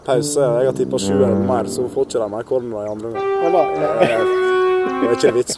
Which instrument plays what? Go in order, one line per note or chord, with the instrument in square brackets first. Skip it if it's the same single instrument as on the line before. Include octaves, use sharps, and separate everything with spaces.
[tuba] D3
C2
G2
D#1
[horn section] G4
D#3
F#4
C4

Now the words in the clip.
pause, jeg har tippa sju eller mer, så får ikke de mer cornerer i andre omgang. Da er ikke det vits